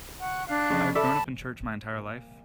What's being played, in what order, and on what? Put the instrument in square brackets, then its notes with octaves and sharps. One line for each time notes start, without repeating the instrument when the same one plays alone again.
[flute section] F#5 C#6 F#6
D4 F5 F#6
[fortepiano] F2 C#3
[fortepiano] A4 D5 E5 [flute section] A5 B5